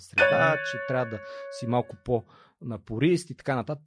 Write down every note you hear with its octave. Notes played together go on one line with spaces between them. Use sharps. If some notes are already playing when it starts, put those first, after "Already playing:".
C#5 F#6 A6 D#7